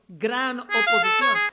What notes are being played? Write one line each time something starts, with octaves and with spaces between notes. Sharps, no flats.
G#4
F5
A4
C#5
G#4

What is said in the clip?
Gran oposición.